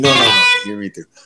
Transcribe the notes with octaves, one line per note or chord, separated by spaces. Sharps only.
C#4
C#5
F4
G4
B4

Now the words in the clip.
No, no, no, no. Hear me through.